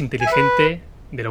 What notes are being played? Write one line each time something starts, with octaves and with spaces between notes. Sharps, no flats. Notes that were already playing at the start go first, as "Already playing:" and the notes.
G#5
E5
B4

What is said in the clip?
inteligente del